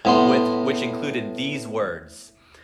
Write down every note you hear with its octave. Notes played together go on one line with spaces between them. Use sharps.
A2 B3 C6